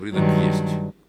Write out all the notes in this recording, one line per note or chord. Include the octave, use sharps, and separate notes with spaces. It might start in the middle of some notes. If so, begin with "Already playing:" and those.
G2 D#3 F#3